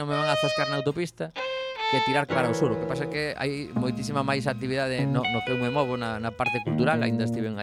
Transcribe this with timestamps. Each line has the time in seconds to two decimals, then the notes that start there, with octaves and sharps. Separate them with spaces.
0.13 D#5
1.35 C5
1.77 A4
2.29 D2 E3 A#4 C#5
3.76 A#2 G#3 A#3
4.99 C#3
5.25 F#5
5.47 B4
6.46 G#5
6.67 D#2
6.93 A#2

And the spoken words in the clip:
non me van a zoscar na autopista, que tirar para o sur. O que pasa é que hai moitísima máis actividade no, no que eu me movo na, na parte cultural, aínda estiven